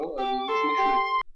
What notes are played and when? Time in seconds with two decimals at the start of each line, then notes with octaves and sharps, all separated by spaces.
0.18 G4 D6
0.38 D6
0.48 A4 C6
0.78 G4